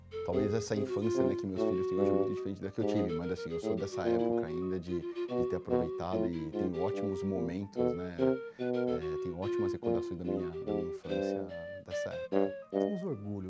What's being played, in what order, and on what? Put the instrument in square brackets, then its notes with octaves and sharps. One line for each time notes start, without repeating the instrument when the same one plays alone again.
[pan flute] A4
[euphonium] C3 [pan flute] G#4
[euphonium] C3 [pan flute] G#4
[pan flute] F#4
F4
[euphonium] C3
[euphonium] A2 [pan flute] F#4
[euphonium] G2
[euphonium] G#2 [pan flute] G4
[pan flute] G#4
A4
A#4
A#4
G#4
[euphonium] A2 [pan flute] G#4
[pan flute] G4
F#4
[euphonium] A#2 [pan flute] F4
[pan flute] E4
F4
F#4
F4
F4
F4
[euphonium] B2 [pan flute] F#4
[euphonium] B2 [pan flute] F#4
[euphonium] A2 [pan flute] F4
[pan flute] E4
[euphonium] G#2 [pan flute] F4
[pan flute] G4
[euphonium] G2
A#2
[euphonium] B2 [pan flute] A4
[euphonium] C3 [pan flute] A#4
[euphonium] B2 [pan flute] B4
[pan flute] A#4
A4
F#4
F4
[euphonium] A#2 [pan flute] F4
[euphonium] G2 [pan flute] F4
[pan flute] F#4
G4
[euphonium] G#2 [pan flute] G4
[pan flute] B4
[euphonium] G2 [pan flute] C5
[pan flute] D5
D5
C5
[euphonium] G2 [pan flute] C#5
[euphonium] G2 [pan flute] D#5